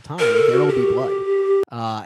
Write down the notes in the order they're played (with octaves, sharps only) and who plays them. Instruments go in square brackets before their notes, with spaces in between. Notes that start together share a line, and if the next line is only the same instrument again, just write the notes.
[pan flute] A#4
A4
F#4
G4